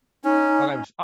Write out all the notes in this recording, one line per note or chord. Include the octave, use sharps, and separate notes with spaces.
C#4 D#4